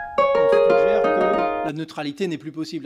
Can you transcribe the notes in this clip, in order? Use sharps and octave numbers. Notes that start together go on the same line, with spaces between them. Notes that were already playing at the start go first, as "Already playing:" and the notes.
Already playing: F5 G#5
C#5
A#4
G#4
F4
D#4
D#4
D#4 F4